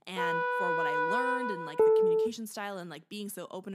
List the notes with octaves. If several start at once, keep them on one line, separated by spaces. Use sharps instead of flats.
B4
A4